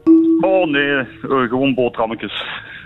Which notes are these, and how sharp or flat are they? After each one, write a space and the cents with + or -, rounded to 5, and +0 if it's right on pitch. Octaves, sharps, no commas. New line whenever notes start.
E4 -15